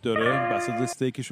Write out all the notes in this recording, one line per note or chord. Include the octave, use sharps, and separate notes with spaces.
D#5
C#5
D5
F4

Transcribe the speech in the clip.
داره بساط استیکش